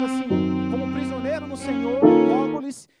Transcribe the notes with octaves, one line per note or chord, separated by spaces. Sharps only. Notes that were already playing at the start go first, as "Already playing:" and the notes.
Already playing: C4
F#2 D#3 F#3 C4
C#4
D#3 A#3 C#4 F4 A4